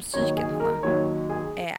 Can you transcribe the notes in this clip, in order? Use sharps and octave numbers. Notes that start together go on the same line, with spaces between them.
D#2 D#3 F#3 C#5
G#4
A#4
D#2 D#3 F#3 C#5
G#4